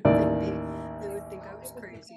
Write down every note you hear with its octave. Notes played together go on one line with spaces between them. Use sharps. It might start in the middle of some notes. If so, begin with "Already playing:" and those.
A1 D#2 D5